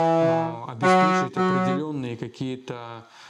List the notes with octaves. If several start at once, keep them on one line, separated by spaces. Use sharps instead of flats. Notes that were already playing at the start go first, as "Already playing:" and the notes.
Already playing: E3
F#3
F#3